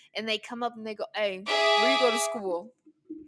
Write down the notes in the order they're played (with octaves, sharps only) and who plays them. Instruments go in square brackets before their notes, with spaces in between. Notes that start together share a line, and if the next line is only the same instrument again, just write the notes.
[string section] G#4 E5 D6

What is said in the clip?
and they come up and they go, "Hey, where you go to school?"